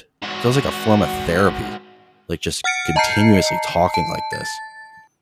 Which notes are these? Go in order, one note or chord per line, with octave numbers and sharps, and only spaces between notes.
G#2 F#4
F#5 F6 A6 C#7 D7
D#5 A5 A#5 G6 C7 C#7
A5
A6